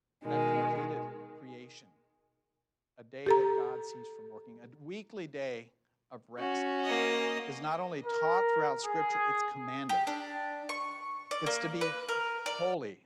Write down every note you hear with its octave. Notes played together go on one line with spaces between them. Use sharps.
B2 D#3 G#3
G4 A4 A#5
C#4 F#4
A#3 D#5
A#4
G#4
G4
D4
C#6
D5
A#3
B4
A#4
D5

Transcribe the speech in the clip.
that completed creation, a day that God ceased from working, a weekly day of rest is not only taught throughout Scripture, it's commanded. It's to be holy,